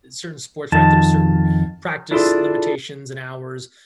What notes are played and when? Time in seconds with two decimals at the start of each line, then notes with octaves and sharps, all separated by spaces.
0.72 F2 D#3 A5
2.11 D4 E4 F4 G#4 A4 C5